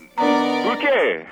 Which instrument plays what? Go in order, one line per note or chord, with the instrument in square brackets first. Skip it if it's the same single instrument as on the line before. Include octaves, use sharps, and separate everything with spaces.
[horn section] D#3 B3 [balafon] D4 A#5 [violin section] A#4 D5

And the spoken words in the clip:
Por quê?